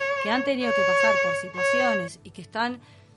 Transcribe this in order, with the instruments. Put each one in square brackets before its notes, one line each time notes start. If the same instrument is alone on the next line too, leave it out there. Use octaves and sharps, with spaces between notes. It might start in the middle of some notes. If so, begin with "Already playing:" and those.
Already playing: [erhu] C#5
C#5
C#5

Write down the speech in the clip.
que han tenido que pasar por situaciones y que están